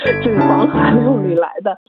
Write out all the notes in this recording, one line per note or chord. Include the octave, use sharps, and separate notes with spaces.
G1 A4 G#6 B6 D7
C#3 C#4 D4 E4 G4 A5
D2 E3 A3 C#4 D4
D3